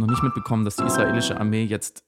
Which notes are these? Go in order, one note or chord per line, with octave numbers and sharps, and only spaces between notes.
E6
D6
B2 F#3 C4 E4 E6
G6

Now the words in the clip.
noch nicht mitbekommen, dass die israelische Armee jetzt